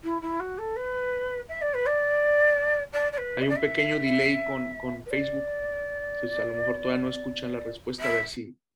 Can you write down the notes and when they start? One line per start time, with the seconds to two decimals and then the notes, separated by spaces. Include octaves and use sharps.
0.04 E4
0.22 E4
0.40 F#4
0.58 A4
0.76 B4
1.49 E5
1.61 D5
1.74 B4
1.86 D5
2.93 D5
3.12 D5
3.18 B4
3.42 E5
3.49 D5
3.56 E5
5.06 B4
5.11 D5
8.00 E5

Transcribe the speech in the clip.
Hay un pequeño delay con, con Facebook, entonces a lo mejor todavía no escuchan la respuesta, a ver si